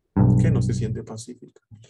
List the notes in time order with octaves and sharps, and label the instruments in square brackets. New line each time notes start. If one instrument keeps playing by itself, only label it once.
[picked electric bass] B1 G2